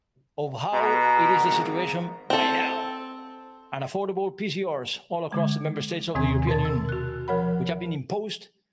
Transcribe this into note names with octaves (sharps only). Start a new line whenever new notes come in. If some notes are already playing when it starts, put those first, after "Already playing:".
B2 A#5
G#1
C4 A4
D3 G#3
D#2 C3 D#3 C4 G#5 G#6
B2 A#4 A5 A6
E6
F#4 F#6
F3 A#4 C#5 F#5 B5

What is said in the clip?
of how it is the situation by now, and affordable PCRs all across the member states of the European Union, which have been imposed